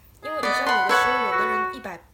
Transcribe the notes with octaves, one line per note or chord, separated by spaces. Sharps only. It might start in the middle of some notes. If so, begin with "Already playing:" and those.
G#4
B3 D5 D#5
F#5 B5 C6
A4 B4 C#5 F#5
F#4